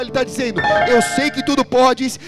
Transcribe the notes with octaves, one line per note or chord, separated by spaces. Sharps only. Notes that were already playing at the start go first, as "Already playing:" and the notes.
A6
G#5
D#5
G6
F5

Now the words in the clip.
Ele está dizendo: Eu sei que tudo podes